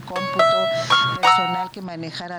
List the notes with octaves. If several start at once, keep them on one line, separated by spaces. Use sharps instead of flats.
C#5
E5
C#6 F6
F#5 A#5 C#6 E6